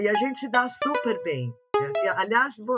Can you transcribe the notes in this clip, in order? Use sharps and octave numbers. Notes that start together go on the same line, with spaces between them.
G#5
F#5
D5
B4
G#4
E5